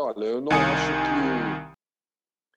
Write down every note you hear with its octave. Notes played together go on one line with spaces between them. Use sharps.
C2 D#3 G#5 D#6 C#7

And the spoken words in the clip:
olha, eu não acho que